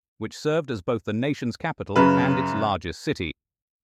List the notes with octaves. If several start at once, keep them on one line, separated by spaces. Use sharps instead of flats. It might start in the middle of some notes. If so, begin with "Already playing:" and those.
F#2 C#3 B4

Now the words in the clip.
which served as both the nation's capital and its largest city.